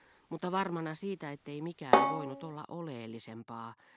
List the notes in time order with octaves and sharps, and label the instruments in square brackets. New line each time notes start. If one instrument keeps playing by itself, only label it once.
[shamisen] C#4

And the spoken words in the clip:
mutta varmana siitä, ettei mikään voinut olla oleellisempaa,